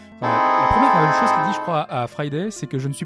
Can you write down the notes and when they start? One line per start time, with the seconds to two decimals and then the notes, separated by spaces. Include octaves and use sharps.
0.23 C4 D#4 E4 G#4 A4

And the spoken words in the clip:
Enfin, la première chose qu'il dit, je crois, à Friday, c'est que je ne suis